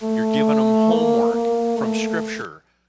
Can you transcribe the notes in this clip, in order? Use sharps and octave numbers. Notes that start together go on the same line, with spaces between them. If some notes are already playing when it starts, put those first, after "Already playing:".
Already playing: A3
A#3
A#3
A3